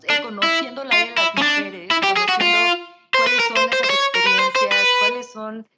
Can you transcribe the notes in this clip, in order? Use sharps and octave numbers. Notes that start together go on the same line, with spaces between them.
D4
E4
F4
E4
C#4
D4
E4
G4
G#4
F#4
F4
C5
B4
A#4
C5
C5
C5
C#5
A#4
B4
C5
C5
B4